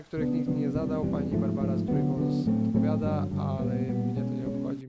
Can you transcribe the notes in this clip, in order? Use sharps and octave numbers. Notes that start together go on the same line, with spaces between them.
C#3 F#3 B3 D4
C#3 F#3 B3 D4
E2 C3 E3 G3
E2 C3 E3 G3
G#2 F3 A3
G#2 F3 A3
D3 F#3 B3
D3 F#3 B3
A2 F#3 A3 C4
A2 F#3 A3 C4
G2 D3 F#3
G2 D3 F#3
A#2 G3 B3
A#2 G3 B3
B2 G#3 C#4
B2 G#3 C#4